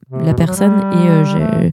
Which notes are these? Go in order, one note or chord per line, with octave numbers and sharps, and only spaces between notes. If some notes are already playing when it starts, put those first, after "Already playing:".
C3
B2
C3
F#3
G3
A3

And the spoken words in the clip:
la personne et